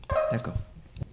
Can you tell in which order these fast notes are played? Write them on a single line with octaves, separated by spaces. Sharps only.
C5 C#5 D#5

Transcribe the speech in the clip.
D'accord.